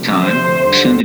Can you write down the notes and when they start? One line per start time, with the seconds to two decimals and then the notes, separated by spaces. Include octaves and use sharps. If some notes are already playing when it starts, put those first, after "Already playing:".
Already playing: D2 C3 F3
0.21 C5
0.62 D#2 D3 G3